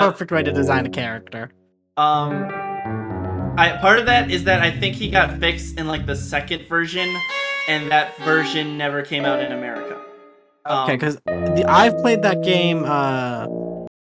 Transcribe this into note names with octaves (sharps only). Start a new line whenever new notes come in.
F#2
D3
G3
G4
A2
F#2
F#2
C2
F5
F1 C3 C#4
A2 C3
A2 C3
C#2 C#3 E3
C2 F#2
C6
C#5
A#4
C#4 G4
D4 E5
G#4
F2 D#5
E3
A#1